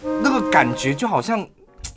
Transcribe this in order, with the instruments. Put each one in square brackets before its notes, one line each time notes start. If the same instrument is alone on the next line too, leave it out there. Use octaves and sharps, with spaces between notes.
[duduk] D#4 [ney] C5